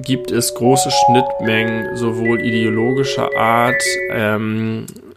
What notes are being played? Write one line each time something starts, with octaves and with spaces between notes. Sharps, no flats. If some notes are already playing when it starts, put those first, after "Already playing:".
Already playing: D5
F#4
D5
C#5 F#5
C#5 G#5
C#5 A5
F#4 G#6
F#4
F#4
D5 B6
F#4
G#4
C#5
C#5 B6
C#7
C#5 B6
A6
B6
F#4 C#7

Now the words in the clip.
gibt es große Schnittmengen, sowohl ideologischer Art, ähm,